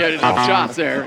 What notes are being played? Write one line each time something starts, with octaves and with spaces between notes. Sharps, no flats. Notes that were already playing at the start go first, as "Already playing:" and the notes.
B2
F#2
B2